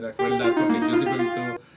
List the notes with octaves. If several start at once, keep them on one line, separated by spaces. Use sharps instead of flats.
G4
G4
F4
D#4
A#3
D#4
F4
G4
F4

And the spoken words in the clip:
la crueldad, porque yo siempre he visto